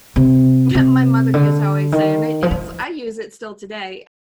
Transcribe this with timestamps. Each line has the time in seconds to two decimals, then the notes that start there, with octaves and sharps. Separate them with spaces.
0.16 C3
0.75 C3
1.34 D3
1.92 D#3
2.43 F3
2.51 E3